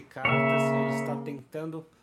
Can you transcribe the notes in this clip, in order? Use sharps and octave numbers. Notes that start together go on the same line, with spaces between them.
C#3 A#3 C#5 E5